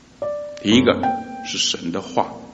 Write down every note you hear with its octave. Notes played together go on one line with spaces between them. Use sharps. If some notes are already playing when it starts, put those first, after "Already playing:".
D5
F#2
G5